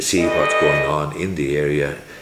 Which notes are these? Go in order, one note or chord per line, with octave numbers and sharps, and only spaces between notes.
E3 G3 A4 D#5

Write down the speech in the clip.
see what's going on in the area,